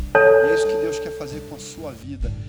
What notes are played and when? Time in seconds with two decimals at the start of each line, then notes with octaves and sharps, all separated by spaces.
0.15 A4 C#5 A5